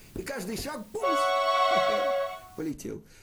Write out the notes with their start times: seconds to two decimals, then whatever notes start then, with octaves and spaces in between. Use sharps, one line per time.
1.03 C#5 E5 F#5 C#6